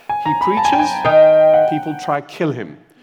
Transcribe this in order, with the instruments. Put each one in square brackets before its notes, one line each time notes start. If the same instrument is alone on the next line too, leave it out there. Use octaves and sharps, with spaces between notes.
[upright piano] G#5
A#5
B5
A5
G#5
G5
G#5
[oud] D#3 D#4 [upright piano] G5
[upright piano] F#5